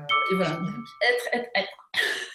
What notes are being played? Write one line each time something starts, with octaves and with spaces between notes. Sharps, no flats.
D6 E6 C#7 G7